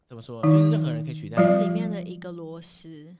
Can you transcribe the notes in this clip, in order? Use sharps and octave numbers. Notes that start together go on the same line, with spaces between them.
D#3 D#4
F3 G3 F4 D5